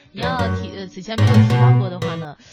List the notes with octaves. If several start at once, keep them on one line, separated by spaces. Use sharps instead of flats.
E2
F#2
G#2
B2
A2
B2
E3